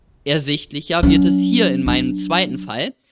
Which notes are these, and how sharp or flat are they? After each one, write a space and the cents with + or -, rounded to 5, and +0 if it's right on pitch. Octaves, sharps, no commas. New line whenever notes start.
F#3 +0 C#4 +35
F#3 +0 D4 -5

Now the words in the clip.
ersichtlicher wird es hier in meinem zweiten Fall.